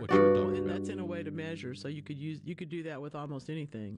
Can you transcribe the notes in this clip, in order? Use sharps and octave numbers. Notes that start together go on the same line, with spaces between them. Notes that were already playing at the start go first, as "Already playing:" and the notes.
G2 F#4 D5